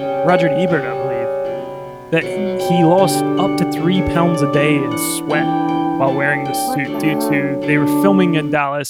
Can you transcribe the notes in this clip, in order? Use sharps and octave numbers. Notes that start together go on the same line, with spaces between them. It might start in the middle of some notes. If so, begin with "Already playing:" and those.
Already playing: C#3 G3 C#4 G5
F#5
C#3 G3 C#4
B2 F#3 B3
B2 F#3 B3 F#5
G5
D3 G3 D4 G5
F#5
D3 G3 D4 E5
C#5
D5
D5
E3 B3 D4 D5
F#5
E3 B3 D4 G5
G5
F#3 A3 D4 A5
G5
F#3 A3 D4
D3 F#3 A3 D4
D4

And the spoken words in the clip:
Roger Ebert, I believe, that Mhm. he lost up to three pounds a day in sweat while wearing the suit the due to they were filming in Dallas,